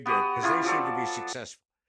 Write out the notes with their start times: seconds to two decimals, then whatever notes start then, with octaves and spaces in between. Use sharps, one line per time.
0.06 B3 F#4 G4 D#6
0.42 C#4 E4 F4 G4
0.64 F3 F#3 A4 D5